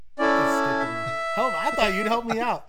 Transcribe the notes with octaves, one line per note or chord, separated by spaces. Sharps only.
C#4 E4 A4 D5
E5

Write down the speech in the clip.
it's skipping me. Help! I thought you'd help me out.